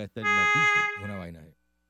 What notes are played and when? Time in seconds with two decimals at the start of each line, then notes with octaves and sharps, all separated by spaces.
0.24 G#4